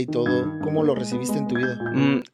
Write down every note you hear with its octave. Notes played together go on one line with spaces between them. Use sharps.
D#3
G2 G#6
D#3
G2
A#3
G#3
B3
G#3
B3
G#6
G#3 G6
A#2
G6
B3